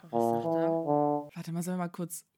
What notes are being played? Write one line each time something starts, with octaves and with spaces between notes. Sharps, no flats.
A#2
E3
D3